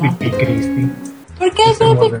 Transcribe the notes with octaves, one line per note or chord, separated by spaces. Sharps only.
D#5
C5
C#4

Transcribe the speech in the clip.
Creepy Cristi. ¿Por qué Creepy modelo.